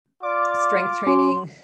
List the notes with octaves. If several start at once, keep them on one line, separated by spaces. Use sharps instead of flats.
F4 D5 D6
C#4 F#4 C6